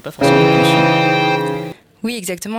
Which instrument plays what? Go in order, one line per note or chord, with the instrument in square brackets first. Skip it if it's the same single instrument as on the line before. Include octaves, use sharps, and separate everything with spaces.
[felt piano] C#3 [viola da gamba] E3 D#4 [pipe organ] C5 G5